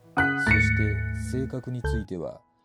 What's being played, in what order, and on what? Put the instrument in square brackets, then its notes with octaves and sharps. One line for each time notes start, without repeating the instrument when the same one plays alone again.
[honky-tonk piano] C#3 F#6 B6 [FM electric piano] F#5 D#6
[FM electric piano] D2 G#2 A3 [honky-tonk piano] A6 A#6 C#7
[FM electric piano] C#2 A4 G6